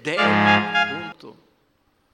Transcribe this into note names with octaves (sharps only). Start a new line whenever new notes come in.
G#2 F3 G#3 D5 F5
F5 G#5
F5 G#5